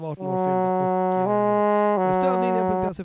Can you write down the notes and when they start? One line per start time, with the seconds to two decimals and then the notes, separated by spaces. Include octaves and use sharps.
0.20 F#3
1.27 G#3
1.97 F#3